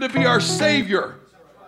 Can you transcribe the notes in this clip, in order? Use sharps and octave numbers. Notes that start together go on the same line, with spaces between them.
B2 E3 E4
F#4
B2 G#3 G#4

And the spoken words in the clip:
to be our Savior.